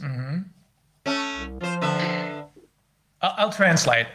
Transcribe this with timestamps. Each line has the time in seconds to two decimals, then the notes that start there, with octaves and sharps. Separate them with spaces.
1.06 A3 C#4
1.34 C2
1.61 F3 F4 C5
1.81 D3 B4 E5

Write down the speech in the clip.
I'll I'll translate.